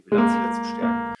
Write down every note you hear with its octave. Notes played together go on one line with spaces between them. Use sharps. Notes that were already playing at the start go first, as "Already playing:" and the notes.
G#3
A#3
A#3